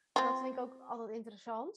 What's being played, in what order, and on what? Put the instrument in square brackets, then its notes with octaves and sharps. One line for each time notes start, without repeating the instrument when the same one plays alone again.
[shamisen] C4 F4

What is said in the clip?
Dat vind ik ook altijd interessant.